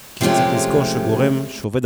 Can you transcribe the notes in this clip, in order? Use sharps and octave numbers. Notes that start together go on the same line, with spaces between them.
C3 F3 G#3 A3 C#4 G4